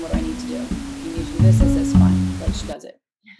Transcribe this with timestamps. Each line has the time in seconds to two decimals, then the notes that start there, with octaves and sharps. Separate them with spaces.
0.13 B3
0.71 C#4
1.17 D4
1.39 A2
1.60 C#4
1.95 F#2
2.47 G#3